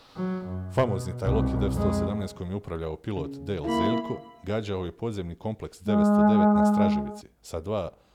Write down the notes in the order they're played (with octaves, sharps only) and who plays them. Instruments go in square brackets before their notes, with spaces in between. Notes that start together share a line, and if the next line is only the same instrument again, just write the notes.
[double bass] F#3
F#2
B2
C2 B2
F2 G#3
[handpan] C#3
[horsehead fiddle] A#3 B5 [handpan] E4
[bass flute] G#3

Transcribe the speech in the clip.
Famozni taj Lockheed F-117 kojim je upravljao pilot Dale Zeljko, gađao je podzemni kompleks 909 na Straževici sa dva